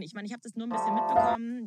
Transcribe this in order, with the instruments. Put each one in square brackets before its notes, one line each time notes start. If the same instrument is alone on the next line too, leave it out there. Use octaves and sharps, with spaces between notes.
[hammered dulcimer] F3 G3 A3
[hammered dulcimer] B3 F#4 A#4 [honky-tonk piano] E5 F5